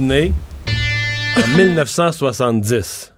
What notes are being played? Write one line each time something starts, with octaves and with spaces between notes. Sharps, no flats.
A2 D4
A#3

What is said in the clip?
né en 1970.